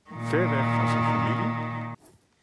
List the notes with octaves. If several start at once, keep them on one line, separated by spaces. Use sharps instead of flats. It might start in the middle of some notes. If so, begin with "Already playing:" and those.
A#2 D#3